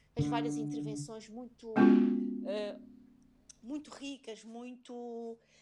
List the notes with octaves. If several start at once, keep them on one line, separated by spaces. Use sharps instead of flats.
D3
G#3 B3 C#4 F4 F#4